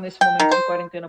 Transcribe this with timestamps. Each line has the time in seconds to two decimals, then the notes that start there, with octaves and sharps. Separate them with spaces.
0.21 G5
0.40 D#3
0.51 C5